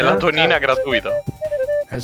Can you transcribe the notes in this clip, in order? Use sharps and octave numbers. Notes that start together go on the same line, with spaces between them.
B4
B4
C5
D5
D5
D#5
D5
C5
D5